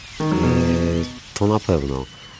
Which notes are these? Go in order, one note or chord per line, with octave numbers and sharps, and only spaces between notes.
D#3
F#3
B2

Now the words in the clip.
y, to na pewno.